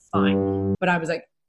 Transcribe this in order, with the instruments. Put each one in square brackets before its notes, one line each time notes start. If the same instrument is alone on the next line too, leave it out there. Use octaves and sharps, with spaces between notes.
[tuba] G2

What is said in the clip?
Fine, but I was like,